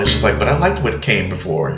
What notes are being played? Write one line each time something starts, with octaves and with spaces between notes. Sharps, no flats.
D2 B2